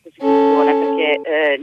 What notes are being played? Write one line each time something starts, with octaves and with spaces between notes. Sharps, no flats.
C#4 A4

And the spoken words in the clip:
Costituzione, perché eh,